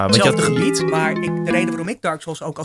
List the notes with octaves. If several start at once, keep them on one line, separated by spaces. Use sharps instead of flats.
G#3 B4
A4
E3
A4
G#4
C#4
G4
E3 F#4
G4
F#4
G#3
F4
E3
A#3 E4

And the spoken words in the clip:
Want je hetzelfde had- gebied, maar ik, de reden waarom ik Dark Souls ook al